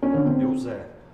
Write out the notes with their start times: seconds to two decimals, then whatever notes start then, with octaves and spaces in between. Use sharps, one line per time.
0.02 C#4
0.14 D3
0.25 C4